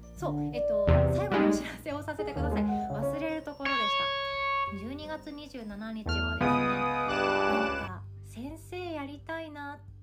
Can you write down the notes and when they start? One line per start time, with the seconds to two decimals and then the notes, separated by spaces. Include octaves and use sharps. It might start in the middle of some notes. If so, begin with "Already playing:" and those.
0.19 D3
0.53 D5
0.88 E2 C3
1.31 G3 G#3 D#4
2.19 G#4
2.36 D#2
2.51 G#3
2.68 F#5
2.90 C#3
3.02 C#4
3.66 C#5
6.06 E2 A3 F6
6.41 C#2 B3 D#6
7.07 G2 D6 F#6 E7
7.51 C#4